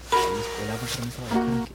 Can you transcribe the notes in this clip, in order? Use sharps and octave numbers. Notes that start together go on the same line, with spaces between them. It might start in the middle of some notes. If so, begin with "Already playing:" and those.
F#4 A#4 B5
A#3 F#4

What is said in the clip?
eles olhavam pra mim e falavam, cara,